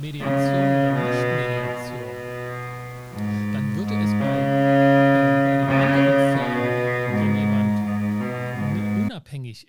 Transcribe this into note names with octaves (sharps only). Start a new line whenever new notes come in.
C#3
B2
B2
G#2
G#2
C#3
C#3
B2
G#2
G#2
B2
G#2